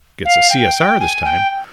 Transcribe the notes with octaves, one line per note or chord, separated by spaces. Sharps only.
F5
G5
G5
G#5
G5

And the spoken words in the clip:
gets a CSR this time,